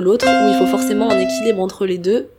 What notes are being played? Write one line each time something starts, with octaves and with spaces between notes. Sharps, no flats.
C4 C5 F5
E5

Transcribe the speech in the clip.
l'autre, où il faut forcément un équilibre entre les deux?